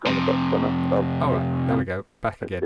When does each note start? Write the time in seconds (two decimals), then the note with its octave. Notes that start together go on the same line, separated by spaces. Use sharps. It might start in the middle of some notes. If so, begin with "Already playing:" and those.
0.07 F2 C3